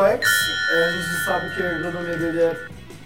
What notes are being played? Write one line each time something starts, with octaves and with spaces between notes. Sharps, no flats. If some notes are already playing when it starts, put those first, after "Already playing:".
F6 F#6 A6 A#6